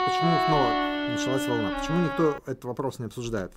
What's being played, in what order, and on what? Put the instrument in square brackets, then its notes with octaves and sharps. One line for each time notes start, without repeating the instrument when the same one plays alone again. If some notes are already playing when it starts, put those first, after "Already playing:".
Already playing: [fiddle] F#4
[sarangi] E4
D4
C#4